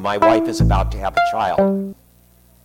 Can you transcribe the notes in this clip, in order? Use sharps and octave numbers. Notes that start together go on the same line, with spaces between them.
E4
A1
F5
G3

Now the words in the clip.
My wife is about to have a child.